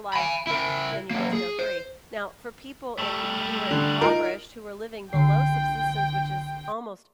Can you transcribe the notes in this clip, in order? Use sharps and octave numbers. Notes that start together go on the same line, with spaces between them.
G#5 B5
E4 A#4
F#3 A#3
G#4
C5
G3 A3
D3
D#4 F4 A#4
B1 D3 G5 C7